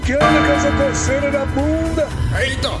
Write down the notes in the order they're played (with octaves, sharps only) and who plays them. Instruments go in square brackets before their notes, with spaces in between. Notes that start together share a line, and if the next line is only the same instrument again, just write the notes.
[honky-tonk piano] D2 D#3 F5 D6